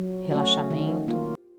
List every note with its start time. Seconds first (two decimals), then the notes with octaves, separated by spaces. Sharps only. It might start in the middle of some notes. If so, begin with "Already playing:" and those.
Already playing: F#3
0.31 A3 C#4 F#4
0.71 D#3
1.08 A#3 F4